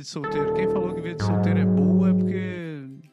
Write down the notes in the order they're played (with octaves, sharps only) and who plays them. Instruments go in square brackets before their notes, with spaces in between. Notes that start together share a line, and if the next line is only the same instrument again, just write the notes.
[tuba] D#1 [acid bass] A4
[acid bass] G#2 [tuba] F#3